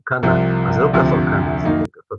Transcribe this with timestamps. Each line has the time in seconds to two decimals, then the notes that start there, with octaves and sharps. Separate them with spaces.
0.23 C2 C3 F3
0.93 D2 C3 F3
1.64 D#3 A#3 D#4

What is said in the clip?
כנא, אז זה לא כפר כנא, זה כפר